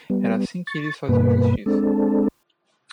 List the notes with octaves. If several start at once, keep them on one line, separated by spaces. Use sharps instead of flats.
G3 B3
C#6 A6
G2 B2 A#3 B4
G#3 C4 D4 A4